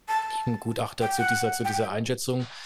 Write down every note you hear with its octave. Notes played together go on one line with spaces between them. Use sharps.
A5
G5
F#5
G5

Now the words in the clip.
eben Gutachter zu dieser, zu dieser Einschätzung.